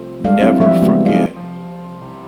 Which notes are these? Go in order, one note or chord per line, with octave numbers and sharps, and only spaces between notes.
G3 G#3 A4 D5 F5
F#3 G3 C4 D4 E4 G4
F3 G3 E5
C#3 G#3 B3 F#4
D#4 F4 G4 G#4 D5 F5